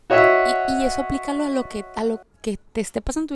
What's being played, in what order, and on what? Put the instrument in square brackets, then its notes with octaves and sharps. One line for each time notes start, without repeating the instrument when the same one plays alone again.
[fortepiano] F#4 C#5 D#5 E5 F#5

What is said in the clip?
Y, y eso aplícalo a lo que a lo que te esté pasando en tu